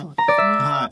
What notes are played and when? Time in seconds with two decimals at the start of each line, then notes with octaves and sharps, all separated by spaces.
0.18 A#5
0.28 D5
0.38 E5